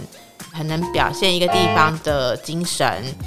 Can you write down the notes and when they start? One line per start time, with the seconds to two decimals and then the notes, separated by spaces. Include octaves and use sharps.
0.81 F4 A#5
1.48 G#2 A3 F5 G5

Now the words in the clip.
很能表现一个地方的精神，